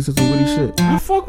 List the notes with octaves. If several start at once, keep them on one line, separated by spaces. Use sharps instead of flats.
D4
F3